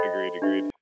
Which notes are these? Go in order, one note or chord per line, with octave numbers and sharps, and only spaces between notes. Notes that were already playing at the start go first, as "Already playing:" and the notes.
Already playing: A4 C5 D#5 G5 B5
D4 G4 B4 E5